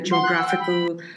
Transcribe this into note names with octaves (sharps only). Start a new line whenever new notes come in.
F#5 C6
F#6
E6
G5
B5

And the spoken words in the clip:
geographical